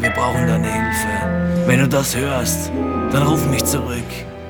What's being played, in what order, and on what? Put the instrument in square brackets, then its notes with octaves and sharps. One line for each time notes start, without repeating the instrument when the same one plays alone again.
[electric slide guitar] E5
E3
A3
F3
[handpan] B4 D#5
E3 D4
C4 C#4 E4 G#4
A3 A#3 D#4 F#4 C5
C#3 E3 B3 D4 F4 G4
A#3 D4 A4 C#5